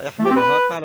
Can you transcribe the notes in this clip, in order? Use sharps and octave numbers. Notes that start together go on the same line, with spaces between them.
A3
G4
C4
B4